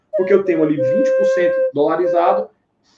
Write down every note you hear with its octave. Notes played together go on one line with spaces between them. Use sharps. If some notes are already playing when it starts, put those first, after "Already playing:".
D#5
C#5
C#5
C5
C5
C5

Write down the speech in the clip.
porque eu tenho ali 20% dolarizado,